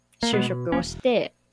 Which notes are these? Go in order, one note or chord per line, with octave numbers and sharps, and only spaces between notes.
A#3
B2 G#3 B3
E1 A#3 C#4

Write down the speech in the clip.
就職をして、